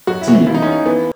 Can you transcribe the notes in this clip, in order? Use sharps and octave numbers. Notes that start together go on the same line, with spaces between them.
F#2 F#4
E4
E3 F#4
E4
D#2 E4
D#4
C#4
D#2
D#4
E3 B3